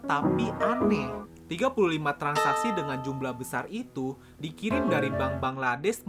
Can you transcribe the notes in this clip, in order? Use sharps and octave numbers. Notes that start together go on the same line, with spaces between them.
C#4
F2 B2 D#3 F#3
A#4 D#5 E5 D6
D2 G#3 G#4
A4 D#5 A5
E2 A3 C#4 G4 C5 E5 C6
A#2 D#4 C5 C#6
F2 D5 E5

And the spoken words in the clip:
tapi aneh. 35 transaksi dengan jumlah besar itu dikirim dari bank Bangladesh